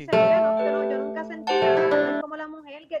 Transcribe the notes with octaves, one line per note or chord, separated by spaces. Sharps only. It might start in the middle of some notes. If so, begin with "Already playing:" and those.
A3
G4 B4 D5 G5
G4 C5 F#5 A5
A3
E4
D4